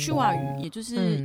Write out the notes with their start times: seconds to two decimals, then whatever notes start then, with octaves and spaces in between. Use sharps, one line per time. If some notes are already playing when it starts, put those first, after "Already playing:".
0.11 C#3
0.24 G#5
0.34 C#3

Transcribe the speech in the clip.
C h u a 语，也就是嗯。